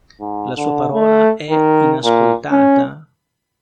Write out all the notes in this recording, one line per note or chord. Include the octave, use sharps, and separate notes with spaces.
G#2
D3
A3
D#3
A#2
C#4